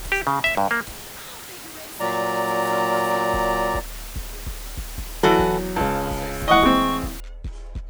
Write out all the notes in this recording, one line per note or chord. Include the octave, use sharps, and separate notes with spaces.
G4
C#3
E5
G2
A#3
A#2 F#3 D5 A#5
E2 E3 F#3 F#4 A4
C#2 C#3 A5
A1 E3 D#5 F#5 C#6
G#3 C4